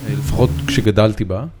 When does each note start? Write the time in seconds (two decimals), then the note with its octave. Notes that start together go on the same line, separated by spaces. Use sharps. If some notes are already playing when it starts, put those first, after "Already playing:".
Already playing: C#4
0.09 C#3
0.26 D#2
0.43 C#3
0.68 C#4